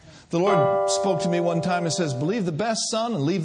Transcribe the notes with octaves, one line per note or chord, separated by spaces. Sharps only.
G4 D5 F5 B5